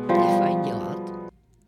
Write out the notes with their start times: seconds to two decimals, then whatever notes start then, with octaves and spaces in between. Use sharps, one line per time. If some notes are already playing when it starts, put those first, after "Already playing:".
Already playing: B2 G#3 B3
0.09 F3 G3